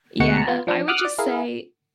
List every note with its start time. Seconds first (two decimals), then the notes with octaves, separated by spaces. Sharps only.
0.20 D2 B2 G#3 F#4 F#5 C#7
0.48 B3 F4
0.67 F3 D4
0.88 F#5 D6 D#6 F6 F#6
1.05 D5
1.18 E4 G#4 A#4 F5